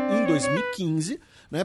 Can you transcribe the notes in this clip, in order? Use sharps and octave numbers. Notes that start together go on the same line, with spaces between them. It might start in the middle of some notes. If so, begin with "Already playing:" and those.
Already playing: C4 D4
D5
C#5
C#5
B4